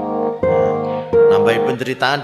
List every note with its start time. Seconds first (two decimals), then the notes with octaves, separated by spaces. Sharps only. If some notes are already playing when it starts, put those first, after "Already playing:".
Already playing: G#2 D#3 A#3
0.43 G#2 D#3 A#3 C5
1.13 G#2 D#3 A#3 A#4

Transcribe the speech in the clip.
Ya. Nambahi penderitaan